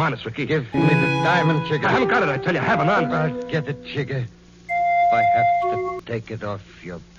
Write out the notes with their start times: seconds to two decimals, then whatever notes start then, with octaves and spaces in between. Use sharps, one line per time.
0.74 C#3 E3 B4 G#5
1.92 G4
2.70 F5
2.97 B3
4.69 F5
5.23 F5
5.62 F#4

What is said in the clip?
Honest, Ricky. Give me the diamond, Jigger. I haven't got it, I tell you. I haven't, honest. I'll get it, Jigger. I have to take it off your